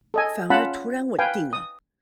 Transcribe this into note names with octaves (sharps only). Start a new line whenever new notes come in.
A4 D#5 G#5
C#4 F4 F5 F#5 A5 B5
B4 F5 G5 G#5
D#6